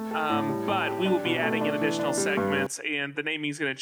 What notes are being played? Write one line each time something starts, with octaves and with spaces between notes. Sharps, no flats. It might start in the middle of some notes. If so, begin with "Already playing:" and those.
Already playing: A3
A4
A2
G3
A2
G4
D4
B2
A3
D4
E3
D4
G3
G2